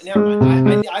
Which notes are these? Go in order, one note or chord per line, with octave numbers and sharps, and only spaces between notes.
G#3
C3
G#3